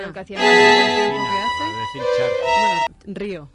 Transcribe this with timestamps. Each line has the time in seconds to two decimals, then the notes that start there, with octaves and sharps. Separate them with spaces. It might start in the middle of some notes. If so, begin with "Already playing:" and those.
0.37 B3 G#4 E5 A5 B6
1.13 B5
1.98 B4 C5 D5
2.43 E5 A#5